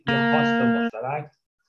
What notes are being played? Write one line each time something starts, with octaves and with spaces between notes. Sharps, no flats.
A#3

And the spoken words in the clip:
یه خواست مشترک